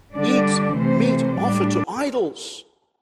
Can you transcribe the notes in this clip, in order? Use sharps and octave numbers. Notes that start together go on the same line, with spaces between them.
D3 G3 D4 D5
C3 E3 A3 C5
A2 G3 D4 D5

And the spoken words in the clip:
eat meat offered to idols.